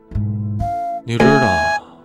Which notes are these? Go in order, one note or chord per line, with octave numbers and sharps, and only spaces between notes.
B1 G#2
C#4 F5
D2 E5 G#5